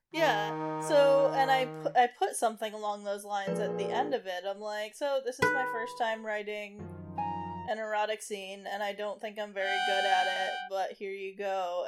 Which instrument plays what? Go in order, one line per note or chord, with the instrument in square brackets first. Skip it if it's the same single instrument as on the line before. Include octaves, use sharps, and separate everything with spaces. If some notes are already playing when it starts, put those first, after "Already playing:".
[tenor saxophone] D#3 [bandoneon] D#4
[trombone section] A#2 G#4 [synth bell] F3 B4 D5
[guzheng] B4
[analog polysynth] F#2 D#3 F3
[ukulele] G#5 [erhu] A#5
[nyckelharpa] F#5 G5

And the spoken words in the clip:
Yeah. So, and I put I put something along those lines at the end of it. I'm like, so this is my first time writing an erotic scene, and I don't think I'm very good at it. But here you go.